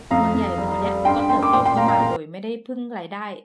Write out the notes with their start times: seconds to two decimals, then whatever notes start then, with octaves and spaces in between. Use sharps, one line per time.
0.11 F2 F5 A#5
0.34 F2
0.58 G3
0.81 G3
1.05 G2 G5 C6
1.29 A#3 G5 C6
1.43 D6
1.52 A#2 G5 C6
1.65 G5 C6
1.76 A#2 F5 A#5
1.88 F5 A#5
2.00 A#3